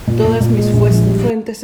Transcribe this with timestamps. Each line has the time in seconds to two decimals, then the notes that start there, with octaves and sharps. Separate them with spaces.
0.07 A#2
0.24 A#2
0.40 A#2
0.57 G#3
0.73 A#1
0.90 F3
1.07 G3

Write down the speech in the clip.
Todas mis fuentes